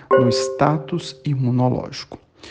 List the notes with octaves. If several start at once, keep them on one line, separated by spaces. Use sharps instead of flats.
G4 C5